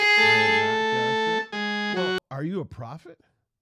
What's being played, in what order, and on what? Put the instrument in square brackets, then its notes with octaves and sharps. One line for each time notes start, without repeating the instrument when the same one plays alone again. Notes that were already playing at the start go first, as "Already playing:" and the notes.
Already playing: [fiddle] G#4
[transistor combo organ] A3 A4
G#3 G#4
F#3 F#4